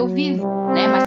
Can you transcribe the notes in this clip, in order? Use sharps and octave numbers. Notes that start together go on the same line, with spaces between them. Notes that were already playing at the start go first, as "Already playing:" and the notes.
Already playing: F#3
G3
C4